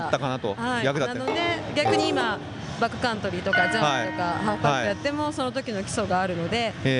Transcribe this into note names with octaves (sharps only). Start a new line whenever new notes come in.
D4 D#4 A4
G#4 C5 G5
F#4
D4
D#4 F5 F#6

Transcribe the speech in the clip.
なったかなと、はい、なので逆に今、バックカントリーとかジャンプとか、ハーフパックやってもその時の基礎があるので、